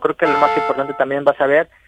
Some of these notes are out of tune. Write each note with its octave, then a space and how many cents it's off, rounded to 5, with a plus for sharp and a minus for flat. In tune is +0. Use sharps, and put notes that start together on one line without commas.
A4 +0 F5 +0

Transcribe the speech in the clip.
Creo que lo más importante también va a saber